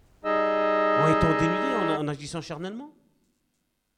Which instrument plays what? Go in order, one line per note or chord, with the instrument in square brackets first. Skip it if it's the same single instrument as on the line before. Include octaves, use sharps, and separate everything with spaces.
[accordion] G3 D#4 G#4 D#5 E6